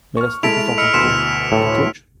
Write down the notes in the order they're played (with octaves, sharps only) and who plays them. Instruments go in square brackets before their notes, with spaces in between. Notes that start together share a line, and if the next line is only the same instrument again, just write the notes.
[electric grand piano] C#6 F6
[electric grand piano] G#3 [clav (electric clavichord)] E4 A4 [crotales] B6 D7 F7
[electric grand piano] D#5 B5 [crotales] E6 F6 C#7
[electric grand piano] D2 B2 C6 [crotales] F6 B6 E7
[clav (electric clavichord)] A2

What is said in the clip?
Mais là, c'était plus en tant que, que coach.